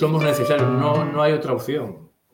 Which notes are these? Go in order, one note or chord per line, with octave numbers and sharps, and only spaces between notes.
D5
B2
E3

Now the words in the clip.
Somos necesarios, no, no hay otra opción.